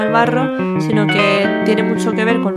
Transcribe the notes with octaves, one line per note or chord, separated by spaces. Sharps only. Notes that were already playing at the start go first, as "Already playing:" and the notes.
Already playing: C5 D#5
D#3
D#3
C4
F#3
D#3
D#3
F#3 F#5
C5 D#5
F#3
A3 D#4 G4
F#3
F#3
F#3
F#3
C4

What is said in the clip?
el barro, sino que tiene mucho que ver con